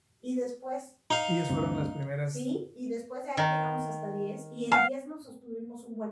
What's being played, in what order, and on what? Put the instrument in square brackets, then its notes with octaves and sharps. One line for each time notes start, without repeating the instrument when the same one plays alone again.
[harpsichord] D#4 F5
[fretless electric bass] D2 G2 C3
[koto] D#3
[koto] F5 [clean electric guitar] F#5 G#5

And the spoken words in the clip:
y después ellas fueron las primeras. Sí, y después de ahí llegamos hasta 10 y en 10 nos sostuvimos un buen